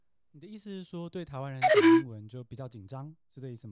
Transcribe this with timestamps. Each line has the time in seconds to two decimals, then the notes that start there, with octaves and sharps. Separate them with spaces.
1.62 F#5
1.69 D#5
1.75 G#4
1.82 E4